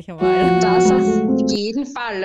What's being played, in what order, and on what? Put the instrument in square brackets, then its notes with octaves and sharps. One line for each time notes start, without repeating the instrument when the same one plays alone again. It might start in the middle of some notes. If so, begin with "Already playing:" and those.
[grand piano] F#3 [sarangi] F#4
[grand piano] F3
F#3
G#3
A3
C4